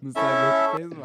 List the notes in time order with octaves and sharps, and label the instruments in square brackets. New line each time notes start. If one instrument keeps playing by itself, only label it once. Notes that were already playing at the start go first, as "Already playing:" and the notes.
[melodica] C#4 E4 A4 E5